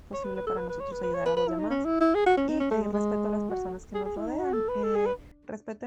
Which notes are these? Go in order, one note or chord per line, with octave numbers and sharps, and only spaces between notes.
C#5
B4
B4
A4
B4
B4
C#5
B4
B4
C#5
B4
B4
E4
D#4
C#4
E4
E4
G#4
F#4
C#4
D#4
C#4
A3
G#3
G#3
F#4
G#4
G#4
E4
D#4
F#4
A4
B4
A4
G#4
B4